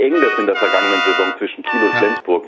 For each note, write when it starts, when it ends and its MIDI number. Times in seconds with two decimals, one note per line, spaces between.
0.12 0.42 66
0.12 0.42 75
0.56 1.32 66
0.56 1.32 71
0.56 1.32 75
0.56 1.32 77
1.67 2.17 66
1.67 2.17 74
1.67 2.17 81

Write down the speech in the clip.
eng das in der vergangenen Saison zwischen Kiel und Flensburg